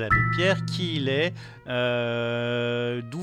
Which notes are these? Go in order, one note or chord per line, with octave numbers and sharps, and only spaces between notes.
A#2 E3 E6 A6 B6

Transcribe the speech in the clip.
l'abbé Pierre, qui il est, d'où